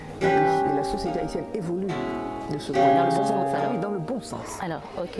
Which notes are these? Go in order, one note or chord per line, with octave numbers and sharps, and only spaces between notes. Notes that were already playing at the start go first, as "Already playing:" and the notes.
Already playing: D#3 G#3 D#4
G3 C#4 G4 B4
A#3 D#4 A#4
B2 G#3 C#4 E4
C#3 G3 C#4 G4
A#3 D#4 A#4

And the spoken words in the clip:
D'accord. Et la société haïtienne évolue de ce point de vue. Dans le bon sens, ah oui, dans le bon sens. Alors, ok.